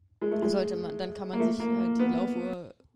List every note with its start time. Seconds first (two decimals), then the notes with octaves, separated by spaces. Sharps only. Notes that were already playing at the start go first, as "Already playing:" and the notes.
0.22 G#3
0.31 A3
0.42 G#3
1.33 A#3
1.40 A3
1.60 A#3
1.79 A#3
1.99 B3